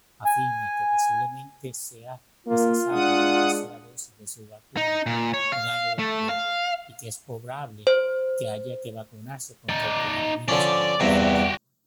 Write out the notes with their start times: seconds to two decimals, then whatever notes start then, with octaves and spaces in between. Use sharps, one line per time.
0.25 G#5
2.47 A#3 F4
2.92 G#3 D4 F#5 D#6
4.77 D#4
5.06 A#2
5.34 C#5
5.52 F5
5.99 A3
6.29 F5
7.87 C5
9.69 D#4 D5
10.48 D3 F3 C#4 D5
11.00 E2 G2 C3 F#4 G4